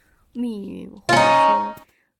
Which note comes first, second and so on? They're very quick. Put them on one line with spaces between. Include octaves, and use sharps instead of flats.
F4 C#4 D#4